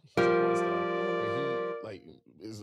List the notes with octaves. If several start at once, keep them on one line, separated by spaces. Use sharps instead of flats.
F3 G3 F4 A#4 D5